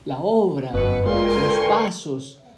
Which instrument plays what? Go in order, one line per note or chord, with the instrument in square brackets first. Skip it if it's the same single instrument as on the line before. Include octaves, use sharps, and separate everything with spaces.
[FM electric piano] G1 F#2 C#7 [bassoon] B2 [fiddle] B4
[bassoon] A#2 [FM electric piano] G#3 [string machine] A#4 G5 G#5 [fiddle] C6
[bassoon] D3 [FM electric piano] B4 [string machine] C#6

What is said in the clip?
La obra, los pasos,